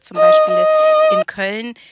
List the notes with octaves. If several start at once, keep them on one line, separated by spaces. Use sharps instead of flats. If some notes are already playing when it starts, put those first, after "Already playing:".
D#5
D#5